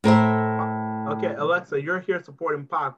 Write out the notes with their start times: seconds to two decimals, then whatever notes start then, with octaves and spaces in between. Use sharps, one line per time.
0.04 A2 A#4 C5 E5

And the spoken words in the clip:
Okay, Alexa, you're here supporting Pac.